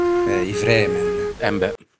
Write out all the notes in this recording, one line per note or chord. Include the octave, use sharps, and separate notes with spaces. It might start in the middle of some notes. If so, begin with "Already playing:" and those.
Already playing: F4
G#4
A#4